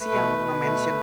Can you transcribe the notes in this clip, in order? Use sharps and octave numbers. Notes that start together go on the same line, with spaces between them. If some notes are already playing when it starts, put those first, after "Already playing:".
Already playing: A3 B4
B2
B2
A3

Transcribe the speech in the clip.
sih yang nge-mention